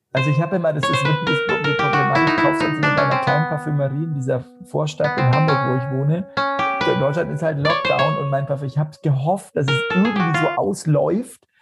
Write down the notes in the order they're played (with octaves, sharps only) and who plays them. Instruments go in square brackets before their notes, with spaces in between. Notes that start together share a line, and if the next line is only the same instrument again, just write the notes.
[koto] C5
C#5
C5
B4
A#4
A4
A#4
G4
F#4
E4
D#4
E4
D#4
D4
C#4
C4
B3
B3
C4
C4
C#4
C#4
G4
B4
C#5 D5
C5
C#5
A#4
A4
G#4
F#4 G4
F4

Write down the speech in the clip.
Also ich habe immer, das ist wirklich das, die Problematik, ich kaufe sonst immer bei einer kleinen Parfümerie in dieser Vorstadt in Hamburg, wo ich wohne. Deutschland ist halt Lockdown und mein Parfüm, ich habe gehofft, dass es irgendwie so ausläuft,